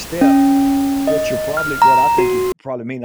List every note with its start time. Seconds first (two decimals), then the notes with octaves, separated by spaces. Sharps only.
0.21 C#4
1.07 D#5
1.57 F6
1.82 A#5
2.18 F#4